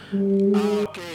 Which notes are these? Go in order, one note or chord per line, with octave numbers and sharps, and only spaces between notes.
G3
G#3